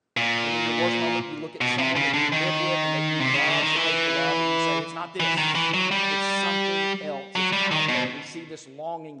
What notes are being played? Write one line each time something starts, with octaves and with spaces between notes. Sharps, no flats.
A#2
B2
C3
C#3
D3
D#3
C3
C#3
D3
D#3
E3
E3
D#3
E3
F#3
G3
F#3
G3
D#3
B2